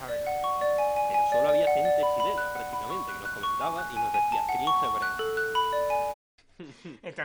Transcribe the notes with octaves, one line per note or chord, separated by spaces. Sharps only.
D5
F#5
C#6
D5
G#5
G#5
G#5
D5
D5
F#5
D5
B5
B5
F#6
F#5
B5
C#6
F#6
F#6
C#6
G#5
F#6
G#5
G#5
A5
F#5
C#6
C#6
F#6
A4
F#6
B5
D5
G#5